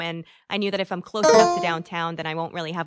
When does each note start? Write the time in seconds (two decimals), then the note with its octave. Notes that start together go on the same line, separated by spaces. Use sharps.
1.24 D#4
1.29 A#4
1.34 A3
1.39 F4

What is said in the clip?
And I knew that if I'm close enough to downtown, then I won't really have